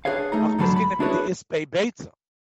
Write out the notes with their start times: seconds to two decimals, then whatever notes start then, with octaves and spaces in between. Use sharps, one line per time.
0.05 D4 G#4 B4 C#5 F5
0.32 A3 D#4 A#5
0.59 G#2 D3 F#3 A5 B5
0.76 B5
1.00 D4 E4 F#4 G#4 B4 C#5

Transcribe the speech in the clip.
Hachmiskinim b'di'isbei beitza.